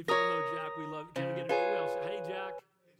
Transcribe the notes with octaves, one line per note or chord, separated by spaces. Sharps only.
A#4 C#5 A#5 D#6 A#6
C#3 C5
F4 G#4 B4 C#5 G#5